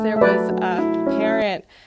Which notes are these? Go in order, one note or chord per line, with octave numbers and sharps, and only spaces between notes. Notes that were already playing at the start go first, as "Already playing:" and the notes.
Already playing: A3
E5
F#3 B4 D5
F#3
E4
C#4